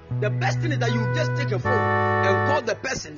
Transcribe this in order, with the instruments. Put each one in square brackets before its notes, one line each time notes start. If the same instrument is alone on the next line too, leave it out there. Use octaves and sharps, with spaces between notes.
[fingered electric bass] B2
[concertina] B4
[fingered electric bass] G#2 [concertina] F#4 A4 D5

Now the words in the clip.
the best thing is that you just take a phone and call the person.